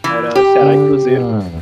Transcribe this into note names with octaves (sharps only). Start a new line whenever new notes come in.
E3
G4